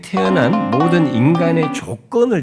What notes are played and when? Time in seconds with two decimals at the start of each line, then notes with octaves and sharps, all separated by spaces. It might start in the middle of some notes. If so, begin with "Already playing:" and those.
0.17 F#4
0.25 C4 D4 F4
0.53 F4
0.73 F4
0.80 C4 D4 F#4
1.34 B3 C#4 G4
1.63 G4